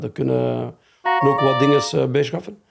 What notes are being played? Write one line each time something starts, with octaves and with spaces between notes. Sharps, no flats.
F#4 F5 A#5 A#6
C#5
D5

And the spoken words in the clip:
daar kunnen ook wat dingen bijschaffen.